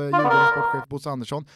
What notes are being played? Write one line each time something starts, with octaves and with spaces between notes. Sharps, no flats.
F4
D5
B3
A#4